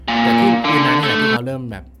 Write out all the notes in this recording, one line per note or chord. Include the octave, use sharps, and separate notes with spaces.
A#2
D3
A3